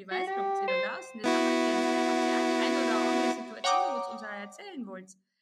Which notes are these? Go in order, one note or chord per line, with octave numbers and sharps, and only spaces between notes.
F#4
G4
C5
B3 E4 F#4
C#5 F#5 G5 A#5 D6 D#6